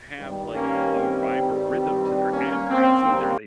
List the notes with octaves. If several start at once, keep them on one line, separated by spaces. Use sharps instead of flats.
G2 D#3 G3
A#3 C#4
C4
C4
A#3 C#4
C4
D#2 C#3 G3 A#3